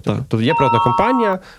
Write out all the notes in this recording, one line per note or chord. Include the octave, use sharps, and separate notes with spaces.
A#5
E6
A#5
C#6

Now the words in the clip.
Так. Тобто є приватна компанія,